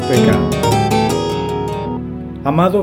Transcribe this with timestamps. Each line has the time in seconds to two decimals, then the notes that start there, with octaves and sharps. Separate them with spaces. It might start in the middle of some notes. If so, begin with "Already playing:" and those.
Already playing: F#4 G#4
0.13 B2 F#3 A3
0.33 D#2
0.52 D#3 G3
0.63 A#4
0.71 G#2 G4 A4
0.91 E3 A3 G4 A4
1.09 E2 G#4 A#4
1.29 C#3 F#3
1.49 F#2
1.68 D#3 G3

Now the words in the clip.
pecados. Amado